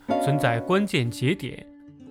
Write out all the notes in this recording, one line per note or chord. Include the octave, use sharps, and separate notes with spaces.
B3 C#4 D4 F#4 D#5 F5